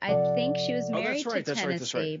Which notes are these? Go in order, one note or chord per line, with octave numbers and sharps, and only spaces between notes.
C2 C3 F3 A4 D5 F#5